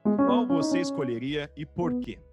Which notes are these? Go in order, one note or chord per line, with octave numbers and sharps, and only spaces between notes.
G#3
C#4
B3
C#4
D#4
C#4
B3